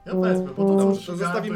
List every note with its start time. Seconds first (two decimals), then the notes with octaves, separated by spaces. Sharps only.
0.12 F#3
0.58 G3